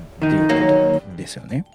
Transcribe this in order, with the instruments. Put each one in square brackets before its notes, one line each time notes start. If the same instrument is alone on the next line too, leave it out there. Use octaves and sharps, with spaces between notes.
[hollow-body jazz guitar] D#3 D#4
[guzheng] F#3 A#3